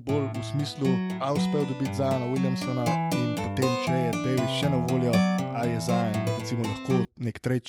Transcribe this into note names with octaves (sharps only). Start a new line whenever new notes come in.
A2
A2
B3
F#3
A2
F#3 B4
D4
G2
A3
F#3
D4
E3 C5
D4 B4
G2 A4
B3 C5
E3
D4
C3 B4
E2
E2
F#3 D5
C3
E2
F#3 C5
A2
B4
A2
C4 A4
F#3 G4